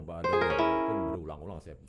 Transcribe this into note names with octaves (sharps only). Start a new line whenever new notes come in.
C5
G#4
A#4
C#4
E4